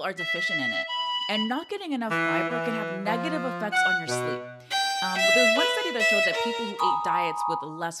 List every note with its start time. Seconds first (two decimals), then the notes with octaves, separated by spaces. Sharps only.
0.18 E5
0.88 B5
2.11 E3
2.49 E3
3.05 F3
3.73 F#5
4.08 B2
4.71 G5
5.18 E5
5.58 B4
6.00 E5
6.35 A#4
6.79 G#5 A#5 B5 C#6 D#6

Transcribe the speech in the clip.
are deficient in it and not getting enough fiber can have negative effects on your sleep. Um, there's one study that showed that people who ate diets with less